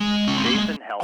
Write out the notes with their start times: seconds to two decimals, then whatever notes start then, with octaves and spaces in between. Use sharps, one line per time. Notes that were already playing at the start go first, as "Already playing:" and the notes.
Already playing: G#3
0.28 C#4
0.37 C4
0.45 A#3
0.54 G#3